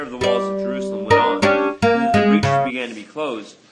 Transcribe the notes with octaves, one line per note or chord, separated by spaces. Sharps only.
G3 D5
D4 A#4 D#5
C#4 D4 G4
A#3
G#3
C#3